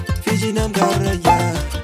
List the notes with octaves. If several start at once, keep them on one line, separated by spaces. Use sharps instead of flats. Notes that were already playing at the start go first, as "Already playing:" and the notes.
F4
B3 F5 A5